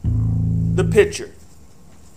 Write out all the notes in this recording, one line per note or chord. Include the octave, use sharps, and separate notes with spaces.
A1 E2